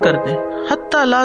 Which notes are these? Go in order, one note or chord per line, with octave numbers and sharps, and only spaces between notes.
E4 G#4 B4 C5 D#5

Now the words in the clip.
کر دے۔ حتی لا